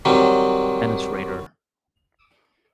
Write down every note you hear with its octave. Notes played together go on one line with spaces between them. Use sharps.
D#3 F#3 G3 C4